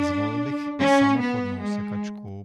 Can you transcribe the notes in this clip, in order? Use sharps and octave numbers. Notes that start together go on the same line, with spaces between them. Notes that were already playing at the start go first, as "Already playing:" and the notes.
Already playing: D4
C#4
B3
G#3